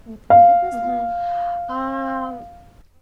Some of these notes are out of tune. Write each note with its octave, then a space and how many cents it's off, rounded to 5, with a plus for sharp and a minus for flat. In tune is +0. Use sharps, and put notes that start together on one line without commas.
F5 -5